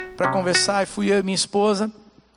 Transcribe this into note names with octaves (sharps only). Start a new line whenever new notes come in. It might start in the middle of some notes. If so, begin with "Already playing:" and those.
Already playing: F#4
C3 F#3 C#4
F#4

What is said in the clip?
para conversar, e fui eu e minha esposa,